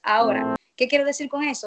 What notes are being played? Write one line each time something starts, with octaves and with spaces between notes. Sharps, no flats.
A#1 A2 A3 C4